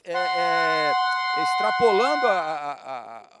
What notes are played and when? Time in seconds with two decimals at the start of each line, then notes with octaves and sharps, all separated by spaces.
0.14 F#5 C6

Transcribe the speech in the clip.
é, extrapolando a, a,